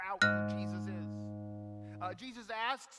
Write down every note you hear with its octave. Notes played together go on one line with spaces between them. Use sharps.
G#2 F6 F#6 A#6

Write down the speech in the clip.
out who Jesus is, Uh, Jesus asks